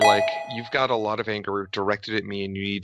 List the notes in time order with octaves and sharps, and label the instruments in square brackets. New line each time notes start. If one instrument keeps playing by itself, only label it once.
[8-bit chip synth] E5 G#5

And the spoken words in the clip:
like you've got a lot of anger directed at me, and you need